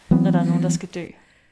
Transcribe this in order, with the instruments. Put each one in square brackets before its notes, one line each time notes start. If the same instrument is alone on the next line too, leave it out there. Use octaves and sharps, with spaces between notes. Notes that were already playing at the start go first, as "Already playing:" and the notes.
[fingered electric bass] E3 F#3 B3 C4